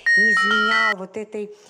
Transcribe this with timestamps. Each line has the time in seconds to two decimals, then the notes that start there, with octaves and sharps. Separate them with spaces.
0.06 A#6
0.37 E6
0.51 F6
0.71 B6